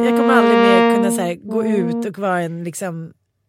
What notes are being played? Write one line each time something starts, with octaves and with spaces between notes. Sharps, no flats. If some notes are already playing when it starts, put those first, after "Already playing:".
Already playing: A#3
A3
A#3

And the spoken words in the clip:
Jag kommer aldrig mer kunna så här, gå ut och vara en liksom.